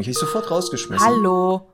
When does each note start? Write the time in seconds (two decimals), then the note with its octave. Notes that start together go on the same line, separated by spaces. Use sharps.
0.16 A#4 D#6
0.57 F4
0.97 F4 C#6